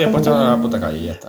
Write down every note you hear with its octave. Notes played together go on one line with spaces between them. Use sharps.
A3
D#3
A#3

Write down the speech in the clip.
después te van a la puta calle y ya está.